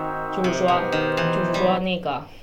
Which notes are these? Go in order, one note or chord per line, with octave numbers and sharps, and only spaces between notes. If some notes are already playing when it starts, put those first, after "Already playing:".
Already playing: D#3 C4 D#4 F#4 C5 E5 G5
C3 D#4 G4 C5
B2
D#3
E3
G3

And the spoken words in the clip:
就是说就是说那个